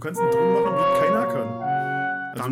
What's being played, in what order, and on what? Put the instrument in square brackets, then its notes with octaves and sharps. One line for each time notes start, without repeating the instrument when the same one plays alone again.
[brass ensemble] C3 F3 A#4
C3 F3 C#5
A#2 F#3 F5
C#3 F#3 F#5